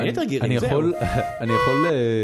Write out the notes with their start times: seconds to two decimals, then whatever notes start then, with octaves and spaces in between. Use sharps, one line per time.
0.91 D#5 F5
1.49 B4 C#6